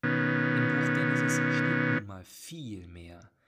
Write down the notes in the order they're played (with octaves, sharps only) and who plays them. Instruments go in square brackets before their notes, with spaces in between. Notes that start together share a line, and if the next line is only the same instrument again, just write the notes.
[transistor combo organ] B2 D#3 B3 C#4